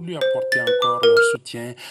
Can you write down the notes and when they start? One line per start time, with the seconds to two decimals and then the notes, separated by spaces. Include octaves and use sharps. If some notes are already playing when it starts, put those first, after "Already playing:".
0.21 C5
0.52 A6
0.67 B4
0.82 D6
1.03 A#4
1.17 F6